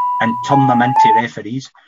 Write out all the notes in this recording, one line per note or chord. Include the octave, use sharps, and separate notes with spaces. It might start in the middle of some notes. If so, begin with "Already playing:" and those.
Already playing: B5
G#5
A5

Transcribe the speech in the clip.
and turn them into referees